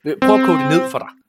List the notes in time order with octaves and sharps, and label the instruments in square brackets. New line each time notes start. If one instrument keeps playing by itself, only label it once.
[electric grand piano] C4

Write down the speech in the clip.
prøver at kode det ned for dig.